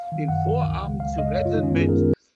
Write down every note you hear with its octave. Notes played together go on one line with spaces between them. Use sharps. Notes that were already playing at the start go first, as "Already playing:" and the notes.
Already playing: F5
D#3 F#3
F#2 F#5
D#3 F#3
C#2
C#3 G#3
C#2 F5
C#3 D#5
G#3
F#2 C#5
F4
D#3 G#3 D#4
C#4
F#2 B3
G#4
D#3 G#3 A#4